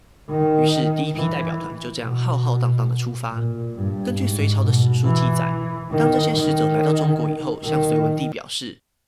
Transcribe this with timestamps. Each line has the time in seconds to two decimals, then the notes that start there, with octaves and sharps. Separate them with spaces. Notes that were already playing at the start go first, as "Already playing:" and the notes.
0.29 D#3
1.15 E3
2.02 B2
3.31 A#2
3.75 G2
4.18 G#2
4.61 B2
5.04 E3
5.91 D#3
6.34 D#3
7.63 D#3